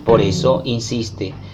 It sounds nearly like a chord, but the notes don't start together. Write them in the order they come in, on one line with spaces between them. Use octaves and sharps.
F#3 D3 F2